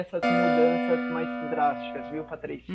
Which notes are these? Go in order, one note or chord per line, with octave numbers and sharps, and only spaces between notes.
B3 D5 F5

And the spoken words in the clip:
essas mudanças mais drásticas, viu, Patrícia?